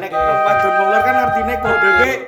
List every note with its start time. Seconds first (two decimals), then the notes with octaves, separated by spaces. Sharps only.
0.12 D#5 G5
1.66 F5 G#5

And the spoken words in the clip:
nek Kode. nang wadon wong luar kan artinya kode Kode. ke